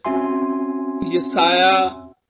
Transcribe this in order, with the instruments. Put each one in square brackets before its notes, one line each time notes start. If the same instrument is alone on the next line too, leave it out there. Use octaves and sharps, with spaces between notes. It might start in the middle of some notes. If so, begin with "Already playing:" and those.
[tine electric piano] C4 C#4 F#4 E5 G#5 C6